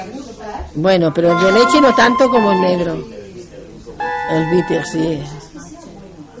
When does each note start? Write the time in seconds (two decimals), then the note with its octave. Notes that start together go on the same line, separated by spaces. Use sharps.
1.29 F5 C6
2.34 A5
4.00 B4 G#5 A5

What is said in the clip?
Bueno, pero el de leche no tanto como el negro. El bitter, sí.